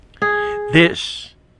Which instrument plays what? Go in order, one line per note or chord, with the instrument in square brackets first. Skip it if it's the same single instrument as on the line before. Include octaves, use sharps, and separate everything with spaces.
[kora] G#4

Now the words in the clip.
This